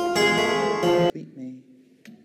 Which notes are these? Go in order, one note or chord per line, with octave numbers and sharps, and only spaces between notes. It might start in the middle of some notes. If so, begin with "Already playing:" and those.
Already playing: F4
G#3 G#4
A3
F3